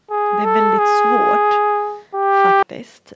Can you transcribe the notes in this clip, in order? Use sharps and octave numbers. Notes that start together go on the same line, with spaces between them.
G#4
A4
G#4
G4